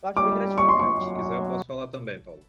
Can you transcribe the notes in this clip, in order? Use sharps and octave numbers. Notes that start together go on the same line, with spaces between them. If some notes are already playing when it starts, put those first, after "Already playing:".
G3 D6
C#6
C6
C#6
F#3